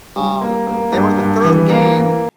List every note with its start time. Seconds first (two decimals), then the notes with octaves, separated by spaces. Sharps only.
0.16 G3
0.41 A#3
0.67 A#3
0.93 G2
1.19 G2
1.44 E3
1.70 A#3
1.96 A#3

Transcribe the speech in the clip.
um, they were in the third game,